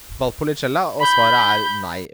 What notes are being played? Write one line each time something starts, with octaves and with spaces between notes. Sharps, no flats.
B5 G6